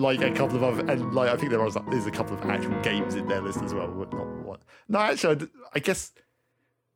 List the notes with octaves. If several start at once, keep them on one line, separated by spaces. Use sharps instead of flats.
G#2 E3 A#3 E4
G#1
G#2 E3 A#3 E4
G#2 C#6
C#6
E3 G#3
B5
G#2 B5
E3 G#3 A#5
G#1
G#2 F#3 B3
G#1
G#2 F#3 B3
F#1 B5
C#6
E2 B2 G#3 B3 B5
C#6
F#1 C#6
E2 B2 G#3 B3 B5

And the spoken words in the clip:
like a couple of other and like I think there was is a couple of actual games in their list as well. But not what? No, actually, I guess